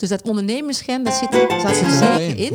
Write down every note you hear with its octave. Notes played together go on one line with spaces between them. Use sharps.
C4
A#3 B3 E4 F#4 A#4 B4
F3 F#5 A5
D3 B3 G#4
C#3 F3 C#4
B2 A#3 C5 F5